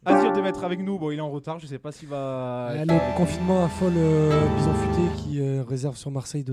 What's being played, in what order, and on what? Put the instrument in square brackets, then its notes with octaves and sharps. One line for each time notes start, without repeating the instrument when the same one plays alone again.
[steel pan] C#4 D4 F4 G4 C#5
[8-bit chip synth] E2 G3 A5 [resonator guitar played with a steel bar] D4 E5 G#5
[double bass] D#2 G#2 [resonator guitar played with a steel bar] E4 A4 D#5 [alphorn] G4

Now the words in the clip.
Azir devait être avec nous. Bon, il est en retard. Je sais pas s'il va. Ah, être le avec confinement affole euh, Bison Futé qui euh, réserve sur Marseille de